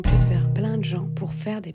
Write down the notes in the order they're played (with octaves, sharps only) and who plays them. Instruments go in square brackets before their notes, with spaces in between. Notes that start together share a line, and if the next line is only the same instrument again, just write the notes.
[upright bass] B2 D#3